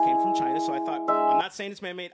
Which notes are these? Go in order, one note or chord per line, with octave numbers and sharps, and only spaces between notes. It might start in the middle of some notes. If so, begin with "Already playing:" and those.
Already playing: G#3 E4 G#5
G#3 D4 E5